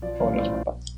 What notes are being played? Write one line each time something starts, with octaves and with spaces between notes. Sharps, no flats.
F3 D5
A1 F5
C5
A2 D5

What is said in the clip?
o los papás.